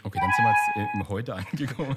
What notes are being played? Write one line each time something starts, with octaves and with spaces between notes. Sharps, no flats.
G5
B5
G#5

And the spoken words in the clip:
Okay, dann sind wir jetzt im Heute angekommen.